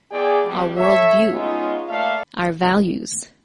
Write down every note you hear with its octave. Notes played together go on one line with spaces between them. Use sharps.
E2 G#4 D5 G5
F2 G3
A4 C#5 E5
G#3 B3 C#4 D#4 F4
A3 A#3 A4 D5 E5 F5